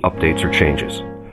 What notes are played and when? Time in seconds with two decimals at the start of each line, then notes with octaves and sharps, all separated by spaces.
0.11 G#2 F3 A#3 C#4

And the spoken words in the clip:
updates or changes.